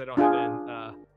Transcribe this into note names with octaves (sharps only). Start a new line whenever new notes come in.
D4 F4 G#4